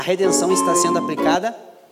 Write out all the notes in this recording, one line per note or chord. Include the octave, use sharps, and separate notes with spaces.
G1 G#4 C#5
F#2 A4 C6
F3
E1
A#1 F4 B4 C#5 B5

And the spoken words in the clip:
redenção está sendo aplicada